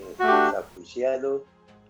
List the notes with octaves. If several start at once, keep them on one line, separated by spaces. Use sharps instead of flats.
A3 D4 F#4 G4